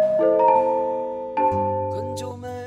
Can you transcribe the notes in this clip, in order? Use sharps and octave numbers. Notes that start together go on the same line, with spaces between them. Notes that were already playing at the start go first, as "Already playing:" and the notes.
Already playing: D#5
E4 A4 C5
A#5
A5
D4 G4 C5 A5